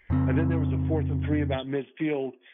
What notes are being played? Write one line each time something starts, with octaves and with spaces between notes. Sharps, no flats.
F2 C#3 C4